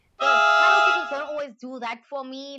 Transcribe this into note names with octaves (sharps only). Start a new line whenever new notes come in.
G#4 E5 F5